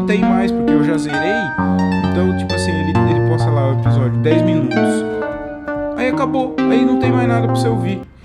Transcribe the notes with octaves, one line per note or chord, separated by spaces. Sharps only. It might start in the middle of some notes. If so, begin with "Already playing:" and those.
Already playing: F#3 F#5
A#3
D4
F#5
D#4 G5
F#2
A#5
A5
F#2 G5
F#2 A5
A#2 A5
A#2
A#2
D#4
G5
A3 F#5
D4
D4
D#3
C4 G4
A#2
C4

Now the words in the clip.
tem mais, porque eu já zerei. Então, tipo assim, ele, ele posta lá o episódio 10 minutos. Aí acabou, aí não tem mais nada para você ouvir.